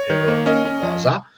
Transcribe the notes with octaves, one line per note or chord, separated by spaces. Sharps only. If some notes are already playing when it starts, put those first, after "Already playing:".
Already playing: C#5
D#3
A#3
C#4 D#5
C#4
F3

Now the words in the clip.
o, o cosa.